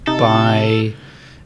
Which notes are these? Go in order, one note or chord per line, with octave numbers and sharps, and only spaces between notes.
C3 D#4 A4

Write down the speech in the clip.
by